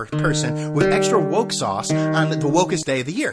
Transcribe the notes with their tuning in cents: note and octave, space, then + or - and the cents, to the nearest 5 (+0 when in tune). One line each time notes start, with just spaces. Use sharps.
D#3 -40
G3 -25
D#3 +10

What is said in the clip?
person with extra woke sauce on the wokest day of the year.